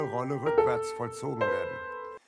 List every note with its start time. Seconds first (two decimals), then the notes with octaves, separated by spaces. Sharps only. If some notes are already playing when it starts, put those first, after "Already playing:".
Already playing: G4
0.46 A#4
0.58 A4
1.41 C5
1.47 B4